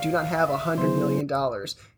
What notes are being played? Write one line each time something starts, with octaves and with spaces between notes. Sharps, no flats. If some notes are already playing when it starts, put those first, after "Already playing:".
Already playing: D5 F5
F5
E5
C#3 F#3 B3 E4 G#4 C5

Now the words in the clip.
do not have a hundred million dollars.